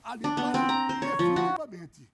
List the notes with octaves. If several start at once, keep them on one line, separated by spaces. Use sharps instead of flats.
D4
B3
C4
A#5
C5
C#5
F3
F#4